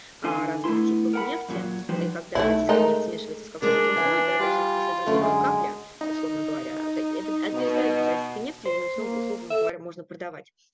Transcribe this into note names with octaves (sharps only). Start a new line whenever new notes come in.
D3 D#4 F5 G#5 C6
A3 B3 D4 E4 C6
A#4 F#5 B5
F#2 A#2 E3 F#3
F3 G3 D#4 F#4 B4 C5
B1 B2 A3 D#4 E4
G#3 A3 D#4 A#4
G#3 D4 G#4 A#4
E3 E5 F5 G#5
G3 F4
F#2 D3 A3
G#3
D#4
B2
C5
A#3
A4 E5